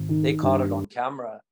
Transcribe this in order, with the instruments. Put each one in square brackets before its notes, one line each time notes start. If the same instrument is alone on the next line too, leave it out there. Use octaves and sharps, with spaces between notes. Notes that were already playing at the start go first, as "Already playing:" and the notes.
Already playing: [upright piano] G#1
D#3
G2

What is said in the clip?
they caught it on camera.